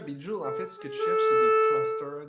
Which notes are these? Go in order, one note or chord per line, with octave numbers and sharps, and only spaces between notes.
A4
G#4
A4